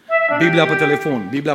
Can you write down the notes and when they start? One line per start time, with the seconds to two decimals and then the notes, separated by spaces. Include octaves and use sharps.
0.08 E5
0.19 E5
0.29 D4
0.39 G4